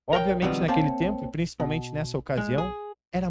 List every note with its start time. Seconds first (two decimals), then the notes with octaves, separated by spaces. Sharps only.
0.13 A#4 C#5 E5 G5
0.42 B2 D#3 F3 G3 B3 C4
0.68 A#3 C4 C5 C#5 A5
1.60 B2
2.38 G#3
2.58 G#4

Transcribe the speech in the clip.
obviamente naquele tempo, e principalmente nessa ocasião, era